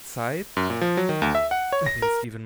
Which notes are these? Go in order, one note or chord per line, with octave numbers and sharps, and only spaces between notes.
F#2
A#2
F3
F#3
D#3
D2
E5
F#5
C#5
A#6
A#4